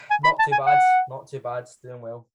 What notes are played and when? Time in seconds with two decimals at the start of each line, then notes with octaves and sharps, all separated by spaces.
0.11 G#5
0.24 B5
0.39 A5
0.52 G#5
0.67 F#5